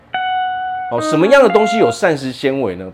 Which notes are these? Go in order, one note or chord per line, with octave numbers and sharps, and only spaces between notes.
F#5
D#4
C#4
F5